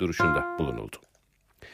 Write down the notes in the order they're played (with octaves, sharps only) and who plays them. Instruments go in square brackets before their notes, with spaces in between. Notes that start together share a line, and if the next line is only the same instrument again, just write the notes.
[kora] F4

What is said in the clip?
duruşunda bulunuldu.